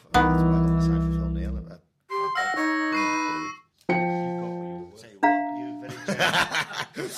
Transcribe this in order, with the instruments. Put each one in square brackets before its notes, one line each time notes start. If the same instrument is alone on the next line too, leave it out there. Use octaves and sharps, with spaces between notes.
[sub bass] C2 [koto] D#3 B3 [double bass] E3
[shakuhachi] G4 [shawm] C6
[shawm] F5 [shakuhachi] F#5 [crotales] E6 A#6
[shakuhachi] D#4 [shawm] C#5
[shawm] B4 [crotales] C#6 C7 D#7
[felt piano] F3 G5 C#7
[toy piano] D4 E5 F5 A#5